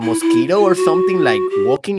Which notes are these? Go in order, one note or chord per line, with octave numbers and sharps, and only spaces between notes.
E4
E4
F4
F#4
G4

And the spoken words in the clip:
mosquito or something like walking